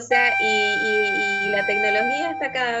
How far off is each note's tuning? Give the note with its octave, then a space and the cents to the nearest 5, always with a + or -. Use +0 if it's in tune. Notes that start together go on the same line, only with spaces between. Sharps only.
G5 +0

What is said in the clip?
sea, y, la tecnología está cada